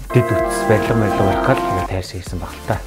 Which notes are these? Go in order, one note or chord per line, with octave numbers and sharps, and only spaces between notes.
A#2 C5 E5
E4
G3
G3
A#2
C4
C4 E5 G5
F3 G5 A#5
F3
F4